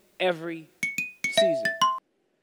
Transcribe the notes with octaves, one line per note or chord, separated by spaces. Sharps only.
C#7
D#7
C#7
E5
A6
C6